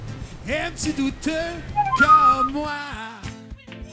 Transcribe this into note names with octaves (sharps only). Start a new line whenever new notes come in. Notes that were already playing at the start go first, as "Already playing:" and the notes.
G#5
G5
C6
F6
D#6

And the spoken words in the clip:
Petit douteux comme moi?